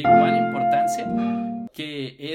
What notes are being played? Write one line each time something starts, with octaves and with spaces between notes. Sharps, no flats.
C3 F3 A3 F4 F5
A#2 G3 A#3